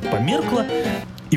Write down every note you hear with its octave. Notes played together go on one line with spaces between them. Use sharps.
A#3 G4 F5
A#4 G#5
F2 D#3 F#3 G#3 D4
C4
E4 A#4 F#5
E2 G3 A#3 B3 E5